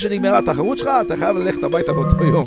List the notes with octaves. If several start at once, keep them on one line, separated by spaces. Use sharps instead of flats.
A#4
B3
F4
D4
F4
A#4
F4
D4
F4
D4
F4
B4
D#3
F#3
D#3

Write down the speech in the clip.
שנגמרה התחרות שלך, אתה חייב ללכת הביתה באותו יום.